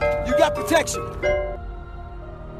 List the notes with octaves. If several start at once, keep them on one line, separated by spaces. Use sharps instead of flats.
A#4 D5 F#5 A5
D5 D#6
G4 G#4 A#5
G4 A#4
F#4 C5 D5 F#5 C6